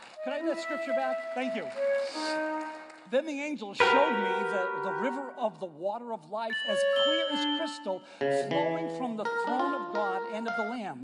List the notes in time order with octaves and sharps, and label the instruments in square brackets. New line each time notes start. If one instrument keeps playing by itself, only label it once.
[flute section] D#5
E4
E5
E5
C#5
D#4
[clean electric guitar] F#4 G4 A#4 B4
[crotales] A6 F#7
[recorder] C#5
[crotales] E6 G7
[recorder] D4
[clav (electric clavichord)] C#3
E3
A#4
D4
F4
A#4
F5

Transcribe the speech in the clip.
Can I have that scripture back? Thank you. Then the angel showed me the, the river of the water of life as clear as crystal, flowing from the throne of God and of the Lamb.